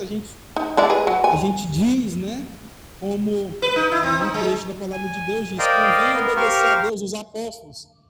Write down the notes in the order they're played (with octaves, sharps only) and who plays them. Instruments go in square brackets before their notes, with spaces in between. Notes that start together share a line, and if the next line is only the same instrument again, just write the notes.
[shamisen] D#4
G#3 E4 D5
G#4 B4
F#3
G#5
[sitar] B4
D#4
E4
C4
D#4
G#3
[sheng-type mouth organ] G#5
A#4 C5 D5 D#5 F5 G5
B3 A#4
G4 A#4 C5 F5 C#6 F6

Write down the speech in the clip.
A gente, a gente diz, né? Como é, um trecho da palavra de Deus diz: convém obedecer a Deus, os apóstolos,